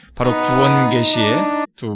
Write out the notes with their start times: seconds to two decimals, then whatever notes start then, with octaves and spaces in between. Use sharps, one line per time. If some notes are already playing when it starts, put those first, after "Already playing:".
0.24 B3 D#4
1.14 D4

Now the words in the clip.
바로 구원 계시의 두